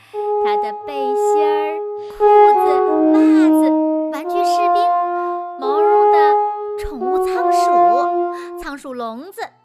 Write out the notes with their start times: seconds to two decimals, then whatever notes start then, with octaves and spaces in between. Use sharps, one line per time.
0.15 G#4
0.83 G#4
2.21 G#4
2.55 F#4
2.89 D#4
4.26 F4
5.64 G#4
7.01 F#4
7.35 F4